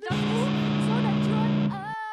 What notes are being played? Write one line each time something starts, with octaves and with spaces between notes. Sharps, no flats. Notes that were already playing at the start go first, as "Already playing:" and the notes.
D3 G#3